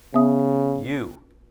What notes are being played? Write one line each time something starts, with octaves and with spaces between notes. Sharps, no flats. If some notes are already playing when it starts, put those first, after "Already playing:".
C#3 B3 E5 D#6